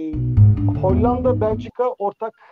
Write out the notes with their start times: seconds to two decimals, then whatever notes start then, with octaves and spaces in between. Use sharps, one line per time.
0.13 B1
0.37 G#2
0.57 D4
0.75 D3
0.89 E2
1.04 F3
1.25 G#2
1.51 A#3